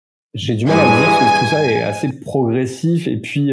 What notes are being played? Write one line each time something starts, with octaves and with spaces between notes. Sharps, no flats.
G2 E3 G#3 G#5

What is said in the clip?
J'ai du mal à le dire parce que tout ça est assez progressif et puis